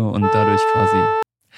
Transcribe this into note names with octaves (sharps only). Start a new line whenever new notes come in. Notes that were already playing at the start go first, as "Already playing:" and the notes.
A4